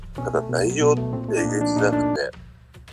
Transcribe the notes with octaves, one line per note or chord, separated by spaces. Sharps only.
B2 C#4
A3
B2
F#3
B2
A3
A#2 C4
A3
D4
A#2 D#4
F3 D4
A#2 D#4
C#4
A3 D4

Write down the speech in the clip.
ただ内容ってえげつなくて、